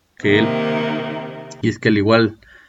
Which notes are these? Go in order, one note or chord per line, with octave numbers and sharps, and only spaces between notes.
C3 D#3 A#3